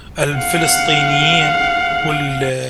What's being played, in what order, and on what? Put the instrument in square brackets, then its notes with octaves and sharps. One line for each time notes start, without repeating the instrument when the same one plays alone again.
[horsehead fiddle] F5 F#5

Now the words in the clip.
الفلسطينيين